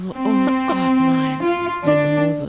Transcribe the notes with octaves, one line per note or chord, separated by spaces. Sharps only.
C4
F4
D4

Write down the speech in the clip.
so, oh Gott, nein, meine Hose